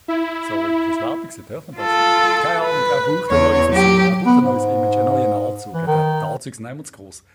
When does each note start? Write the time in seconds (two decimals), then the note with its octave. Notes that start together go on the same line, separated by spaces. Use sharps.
0.08 E4
1.77 F4 A4
2.62 B4
3.29 E2 C#5
3.70 F#3 G4
4.26 B3
4.42 G#2
5.73 E3
5.87 D#3